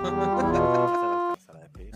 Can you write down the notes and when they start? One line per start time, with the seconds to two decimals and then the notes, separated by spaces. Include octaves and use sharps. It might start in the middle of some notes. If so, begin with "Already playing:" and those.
Already playing: E2 G4
0.12 G3
0.31 E2 F4
0.41 E4
0.49 B2 F4